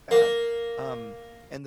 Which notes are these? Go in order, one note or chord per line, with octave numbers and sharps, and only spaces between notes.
A#3